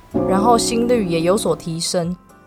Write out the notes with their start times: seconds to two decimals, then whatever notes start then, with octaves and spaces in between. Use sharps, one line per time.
0.14 B1 F#3 C#4 D#4 C5 D6